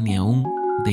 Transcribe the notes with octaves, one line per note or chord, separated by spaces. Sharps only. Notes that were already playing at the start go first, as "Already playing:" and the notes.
Already playing: A#3
C#4 F#5
C#4
F#4 G#5
F#6
F#4
F6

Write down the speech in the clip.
ni aún de